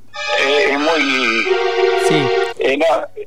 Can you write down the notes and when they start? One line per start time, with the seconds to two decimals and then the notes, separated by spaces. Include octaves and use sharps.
0.12 D5 G#5 D6 D#6 A6
0.75 D#6 E6 F#6 G6
1.44 F#4 G4 A#4 F5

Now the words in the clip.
es, muy... Sí. Eh, no,